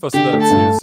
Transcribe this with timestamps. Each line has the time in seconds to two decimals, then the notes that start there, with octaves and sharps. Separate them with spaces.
0.13 D3 G4
0.33 A3
0.41 A4
0.51 G2